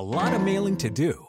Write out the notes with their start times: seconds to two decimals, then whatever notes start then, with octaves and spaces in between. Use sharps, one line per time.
0.12 F#2
0.19 F3
0.26 E2